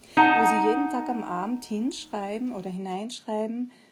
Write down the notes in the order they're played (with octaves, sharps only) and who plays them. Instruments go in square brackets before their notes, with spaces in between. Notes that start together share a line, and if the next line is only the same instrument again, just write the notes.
[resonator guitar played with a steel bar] D#4 F#5 A5